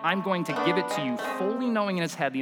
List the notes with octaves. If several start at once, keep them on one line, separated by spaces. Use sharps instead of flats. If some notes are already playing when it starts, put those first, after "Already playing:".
Already playing: A3
A3
B3 D4
G#3
A3
G#3 C4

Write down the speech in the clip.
I'm going to give it to you, fully knowing in his head the